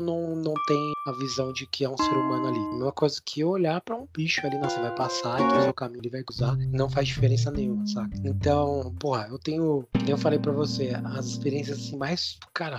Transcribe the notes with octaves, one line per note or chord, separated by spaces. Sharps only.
D6
D#4 C6
G5
F4 B4 F5
C5
A#3 C#4 F#4 A#4
C3 G3 A4 C#6
D#1 C3
A#2 D3
G#3
G2
F2
A#2 G3 A3 C4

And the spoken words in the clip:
não, não tem a visão de que é um ser humano ali. Uma coisa que olhar para um bicho ali, não, você vai passar aqui no seu caminho, ele vai cruzar, não faz diferença nenhuma, saca? Então, porra, eu tenho que nem eu falei para você, as experiências assim, mais, cara,